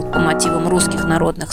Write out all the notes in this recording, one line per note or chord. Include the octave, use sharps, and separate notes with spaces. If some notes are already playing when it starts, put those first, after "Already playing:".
Already playing: B1 B2
B1 B2 F6
E6
G1 G2 E3 F6
F6